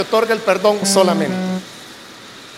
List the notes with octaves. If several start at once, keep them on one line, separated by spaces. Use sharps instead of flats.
G3
F#3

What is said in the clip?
otorga el perdón solamente.